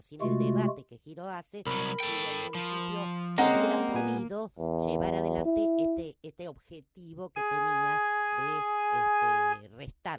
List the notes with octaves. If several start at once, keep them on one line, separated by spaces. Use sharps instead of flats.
C3 G#3 A3 F4 F#4
C2 F#3 A#4 B5
A4 G5
F3
G#3 A#3 C4 C#4 G#4 D#5 F#5 A#5
A#2 B3 G#5
E2
E4
G#4 G#5